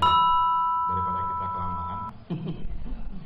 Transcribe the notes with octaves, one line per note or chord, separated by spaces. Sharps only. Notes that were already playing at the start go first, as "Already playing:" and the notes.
B5 E6